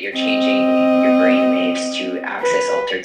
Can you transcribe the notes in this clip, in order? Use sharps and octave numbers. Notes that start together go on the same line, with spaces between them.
C4 D#5
B4